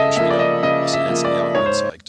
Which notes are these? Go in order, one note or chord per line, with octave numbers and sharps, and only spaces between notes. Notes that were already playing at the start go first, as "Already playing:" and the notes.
Already playing: C#3 A4 D#5 E5
F3 A#3 E5
D5
D#5
C#3 D#5
E5
F3 A#3
D5
G#2 C#5
C5